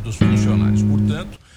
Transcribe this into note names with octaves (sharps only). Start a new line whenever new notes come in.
G#2 F#3